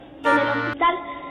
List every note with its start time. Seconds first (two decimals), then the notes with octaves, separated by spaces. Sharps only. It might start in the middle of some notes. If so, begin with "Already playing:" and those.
0.24 A#2 A#3 D4 A#4 D5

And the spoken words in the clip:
en el hospital